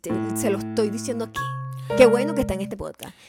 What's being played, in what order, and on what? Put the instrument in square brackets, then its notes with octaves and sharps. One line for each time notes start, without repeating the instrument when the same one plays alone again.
[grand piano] A2
[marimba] C3 C#6 G#6
[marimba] G#3 D5 [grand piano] A#4